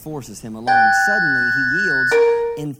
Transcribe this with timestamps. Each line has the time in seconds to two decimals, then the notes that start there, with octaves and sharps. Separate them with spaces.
0.67 G5 F#6 G#6 A6
2.11 A#4